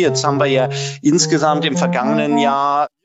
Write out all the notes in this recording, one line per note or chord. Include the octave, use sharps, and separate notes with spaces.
C3
C#3
C3
C#3
D#3
E3
F3
A3
A#3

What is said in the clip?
Jetzt haben wir ja insgesamt im vergangenen Jahr